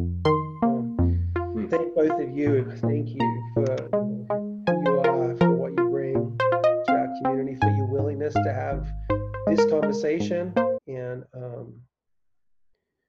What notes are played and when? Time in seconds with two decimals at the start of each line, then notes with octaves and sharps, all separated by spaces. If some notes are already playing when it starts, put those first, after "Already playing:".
Already playing: F2
0.25 D#3 C6
0.62 A#3
0.99 F2
1.36 F4
1.73 F4
2.10 F4
2.47 A#2
2.83 A#2
3.20 A#2 A#5
3.56 A#2
3.93 G#3
4.30 G#3
4.67 F3 G#5
4.86 C5
5.04 F4 A#4
5.41 F3 A#4
5.78 F4
6.15 A#2
6.40 C5
6.52 F4
6.64 D#5
6.88 C4 F5
7.25 C4
7.62 G#2 G#5
7.99 G#2
8.35 G#2 F5
8.72 G#1
9.10 G#2 C5
9.34 C5
9.47 G#3
9.58 A#4
9.82 G#3 A#4
10.20 G#2
10.56 A#3 C5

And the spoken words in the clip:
you. Um, thank both of you. Thank you for you know who you are, for what you bring to our community, for your willingness to have this conversation. And um,